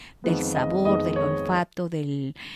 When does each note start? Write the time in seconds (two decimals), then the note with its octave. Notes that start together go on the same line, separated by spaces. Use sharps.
0.24 F2 D#3 G#3 B3
0.55 D#5
0.85 F2 D#3 G#3 B3 D#5
1.16 C#5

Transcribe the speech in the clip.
del sabor, del olfato, del,